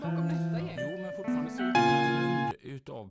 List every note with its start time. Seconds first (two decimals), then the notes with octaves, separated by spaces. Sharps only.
0.04 E3 F3
0.78 D5
1.24 A3 B3
1.58 E5 F#5 G5
1.75 A#2 C#3 A#3 F4 G#5